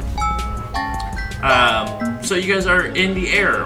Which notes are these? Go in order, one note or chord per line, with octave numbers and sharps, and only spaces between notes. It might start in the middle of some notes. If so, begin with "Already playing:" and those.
G#5 E6
F5 G5 A5 C#6 A6 A#6
G6 B6
D#5 E5 G5 G#5 C6 C#6
A#3 B6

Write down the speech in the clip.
Um, so you guys are in the air.